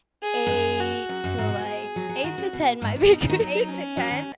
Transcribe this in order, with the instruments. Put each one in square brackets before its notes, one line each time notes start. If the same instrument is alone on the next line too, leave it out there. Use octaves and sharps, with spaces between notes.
[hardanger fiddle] G#4
[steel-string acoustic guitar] G#2
F#2
[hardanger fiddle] F#4
[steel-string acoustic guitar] F#2
F#2
G#2
B2
G#2
[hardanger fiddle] G#4
[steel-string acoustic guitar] F#3
F#3
[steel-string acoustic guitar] D#3 [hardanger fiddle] F#4
[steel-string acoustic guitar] C#3
B2
G#2
G#2
[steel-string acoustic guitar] B2 [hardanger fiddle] D#4
[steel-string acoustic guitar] C#3
D#3
F#3
[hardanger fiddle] C#4
[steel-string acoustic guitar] F#3
D#3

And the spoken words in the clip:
eight to like eight to ten might be good 8 to 10.